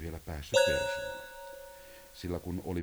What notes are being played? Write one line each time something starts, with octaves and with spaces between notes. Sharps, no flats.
C5 C#5 A#5 F#6 G#6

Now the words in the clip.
vielä päässyt versumaan. Sillä kun oli